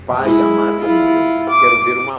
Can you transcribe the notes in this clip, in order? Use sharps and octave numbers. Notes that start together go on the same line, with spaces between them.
G#3 E4
E4 F4
D6